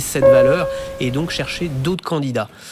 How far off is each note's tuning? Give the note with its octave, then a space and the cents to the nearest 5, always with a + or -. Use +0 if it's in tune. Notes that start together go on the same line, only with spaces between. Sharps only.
C#5 -40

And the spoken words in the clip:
sept valeurs? Et donc chercher d'autres candidats